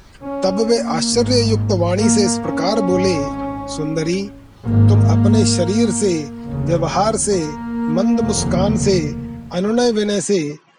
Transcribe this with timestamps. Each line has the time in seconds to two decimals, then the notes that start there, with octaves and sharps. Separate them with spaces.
0.22 C#4
0.66 A#3
1.11 G#1 G#2
1.99 A#3
2.44 C#4
2.87 G#1 G#2
4.65 G#1 A#3
4.70 G#2
6.43 F1 D#2 C#3
7.32 A#3
8.21 F1 D#2 C#3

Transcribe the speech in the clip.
तब वे आश्चर्य युक्त वाणी से इस प्रकार बोले, सुंदरी, तुम अपने शरीर से, व्यवहार से, मंद मुस्कान से, अनुनय विनय से